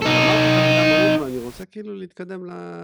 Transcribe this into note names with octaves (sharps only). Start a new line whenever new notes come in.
D#4 A4